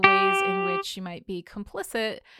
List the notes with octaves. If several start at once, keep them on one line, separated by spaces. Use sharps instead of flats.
G4